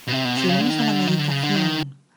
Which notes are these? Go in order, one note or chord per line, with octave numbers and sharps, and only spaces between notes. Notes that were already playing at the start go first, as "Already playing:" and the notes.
B2
C3
B2
C3
C#3
D3
D#3
D3
D#3
D3
C#3
D3
D#3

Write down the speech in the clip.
si vemos a la meditación